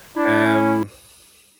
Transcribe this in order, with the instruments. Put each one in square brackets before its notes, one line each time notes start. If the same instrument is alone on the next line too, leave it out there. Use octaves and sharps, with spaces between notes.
[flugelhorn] D4 [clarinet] E4
[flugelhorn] C#4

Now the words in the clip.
Um,